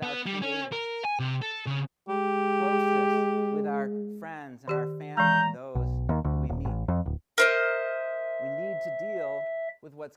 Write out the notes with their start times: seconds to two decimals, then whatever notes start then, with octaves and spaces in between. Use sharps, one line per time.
0.03 B3
0.26 G3
0.42 C#4
0.72 A#4
1.04 G#5
1.19 C3
1.42 A4
1.67 C#3
2.09 G#3 G4
4.68 D#3 G4 D5
5.17 E3 G#3 A#5 G6
5.75 B1
6.09 D#2
6.24 D2
6.49 D#1
6.65 A1
6.88 F2
7.06 D1
7.38 A#4 C5 D#5 E5